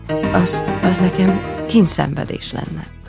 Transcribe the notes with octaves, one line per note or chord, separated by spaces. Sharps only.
D#3 D#4
G2 D#4
D#3
D#3 G#4
G2 G4
G2 F4
D#3 G4
D#3 G4
G2 F4
D#3
D#3 D#4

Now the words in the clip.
az, az nekem kínszenvedés lenne.